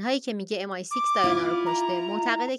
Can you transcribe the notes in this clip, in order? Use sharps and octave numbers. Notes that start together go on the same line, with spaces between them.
D6
E4 F4
A#5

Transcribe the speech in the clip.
هایی که میگه MI6 دایانا رو کشته معتقده